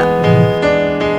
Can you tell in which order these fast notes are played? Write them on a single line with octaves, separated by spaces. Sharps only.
F3 E3 A2 C3